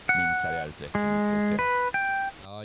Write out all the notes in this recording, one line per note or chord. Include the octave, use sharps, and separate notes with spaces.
F#5
G#3
B4
G5